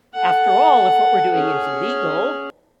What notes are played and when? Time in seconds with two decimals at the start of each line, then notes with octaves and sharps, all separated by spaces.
0.15 A4 F#5
1.33 C#4 G#4